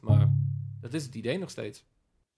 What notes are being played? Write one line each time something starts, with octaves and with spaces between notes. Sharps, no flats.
G#2 C#3